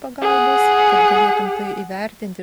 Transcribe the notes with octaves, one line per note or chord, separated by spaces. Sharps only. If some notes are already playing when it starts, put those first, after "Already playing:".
G#4 F#5